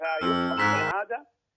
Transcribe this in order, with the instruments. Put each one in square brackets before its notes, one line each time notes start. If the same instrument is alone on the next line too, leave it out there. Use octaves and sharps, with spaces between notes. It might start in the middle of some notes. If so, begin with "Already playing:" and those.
[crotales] F6
[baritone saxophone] F2 [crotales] E6
[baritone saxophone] G#2 [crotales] F#6 B6 E7
[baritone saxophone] D#3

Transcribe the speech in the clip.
يفهم من هذا